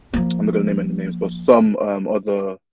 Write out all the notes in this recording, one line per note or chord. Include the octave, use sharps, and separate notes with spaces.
F3 A#3